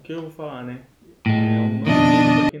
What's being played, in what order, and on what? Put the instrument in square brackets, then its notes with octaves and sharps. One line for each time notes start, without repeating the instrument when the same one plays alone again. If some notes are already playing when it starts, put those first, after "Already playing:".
[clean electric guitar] A2 G#3
[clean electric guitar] F2 B2 D#3 [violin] D4 D#5